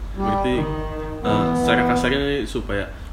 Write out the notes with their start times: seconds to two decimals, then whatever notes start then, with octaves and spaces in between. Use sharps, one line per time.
0.17 G3
0.53 D#3
1.23 E3 B3
1.59 E3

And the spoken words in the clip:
Berarti eh, secara kasarnya nih supaya